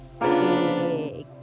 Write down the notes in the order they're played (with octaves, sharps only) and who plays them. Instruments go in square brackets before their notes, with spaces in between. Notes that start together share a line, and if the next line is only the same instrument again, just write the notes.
[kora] C#3 A#3 [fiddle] B3 D4 [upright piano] F4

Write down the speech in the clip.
eh,